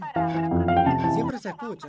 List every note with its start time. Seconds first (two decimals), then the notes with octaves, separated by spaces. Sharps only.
0.16 E3 F5
0.34 E3
0.51 F2
0.68 F2 F5
0.77 G5
0.86 C3 A5
1.04 E3 A5